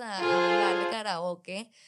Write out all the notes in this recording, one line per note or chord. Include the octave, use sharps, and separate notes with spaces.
F4 G#4 A4 C5